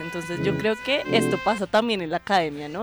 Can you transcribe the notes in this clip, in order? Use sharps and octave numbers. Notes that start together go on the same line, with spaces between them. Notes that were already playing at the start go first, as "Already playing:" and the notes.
Already playing: B4
F2 C#3 E3 G#3 C#4
C3 F3 A3 D4 F#4 C5